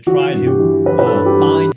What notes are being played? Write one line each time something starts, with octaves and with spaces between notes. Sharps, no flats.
E3 F#4
G2
G4
E3
E3 B4
B4
A4
G2
G4
E3